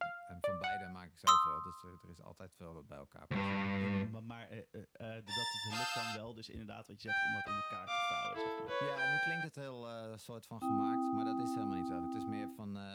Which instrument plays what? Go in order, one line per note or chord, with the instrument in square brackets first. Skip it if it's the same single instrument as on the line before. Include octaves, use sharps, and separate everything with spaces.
[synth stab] F5
D5
F#5
[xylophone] C6 D#6 E6
[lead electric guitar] D2 G2
[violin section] A#5 A6
F5 A5 D#6 E6 G6
[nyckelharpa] G5
D#5
F5 D6
E4 A4
B4 C#5
G5
[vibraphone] C4 E4 G5 D#6